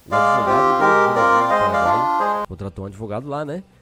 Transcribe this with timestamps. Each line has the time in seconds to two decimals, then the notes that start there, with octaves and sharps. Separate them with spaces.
0.11 G#3 D5 F5
0.46 C4 F4 G4
0.80 G#3 G4 A#4
1.15 C4 F4 A#4 D5
1.40 F5
1.50 G#3 C5 D#5
1.73 D5 F5
1.85 D4 F4
2.19 G#3 G#4 C5